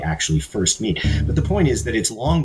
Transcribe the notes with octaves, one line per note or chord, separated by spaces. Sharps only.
D2 G#2